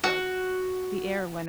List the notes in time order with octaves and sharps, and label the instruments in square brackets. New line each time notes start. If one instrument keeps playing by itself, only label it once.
[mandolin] F#4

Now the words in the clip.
that. The air went